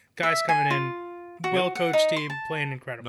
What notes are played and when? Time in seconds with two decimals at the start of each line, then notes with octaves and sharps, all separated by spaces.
0.23 E5
0.49 G#5
0.71 F4
1.44 F#4
1.75 F#5
1.93 D#4
2.16 C6
2.30 A5